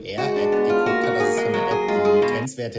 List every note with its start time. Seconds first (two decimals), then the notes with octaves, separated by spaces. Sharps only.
0.18 G#3 F#4
0.36 D4
0.52 B3
0.69 F4
0.86 A#3 F#4
1.03 F#4
1.20 G#4
1.37 G#3
1.54 F#3
1.71 G#4
1.88 G#3 F4
2.05 G#4
2.22 B2